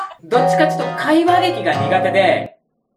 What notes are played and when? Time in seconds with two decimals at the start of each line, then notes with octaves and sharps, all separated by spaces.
0.33 E3 F#3 B3 F#4 G4
0.80 D#4 F4 B4 G#5 A#5
1.28 A#2 G4 C5 C#5 G#5
1.72 A2 C#3 F3 G#3 A#3 B3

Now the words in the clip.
どっちかちょっと会話劇が苦手で、